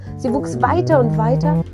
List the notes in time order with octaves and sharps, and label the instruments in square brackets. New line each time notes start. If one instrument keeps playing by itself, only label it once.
[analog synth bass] G#3
E3
B2
F#2
B2
C#3
D#3
E3